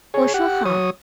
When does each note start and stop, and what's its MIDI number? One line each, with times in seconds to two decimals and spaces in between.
0.14 0.33 68
0.14 0.33 73
0.34 0.63 67
0.34 0.63 78
0.65 0.90 54
0.65 0.90 73
0.65 0.90 87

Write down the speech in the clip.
我说好，